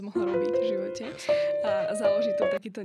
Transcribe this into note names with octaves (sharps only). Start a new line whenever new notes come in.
F4
B4
C5
D5
D#5
D5
C#5